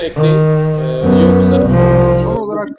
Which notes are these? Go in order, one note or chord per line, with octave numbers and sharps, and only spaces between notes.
D#3
F#2 B3
C2 F3